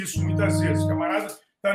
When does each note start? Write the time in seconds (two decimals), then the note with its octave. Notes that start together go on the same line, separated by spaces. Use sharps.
0.16 G2 D#3 F3 D#4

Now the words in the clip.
isso muitas vezes, o camarada está